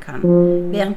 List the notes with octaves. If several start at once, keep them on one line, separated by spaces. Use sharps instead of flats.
F3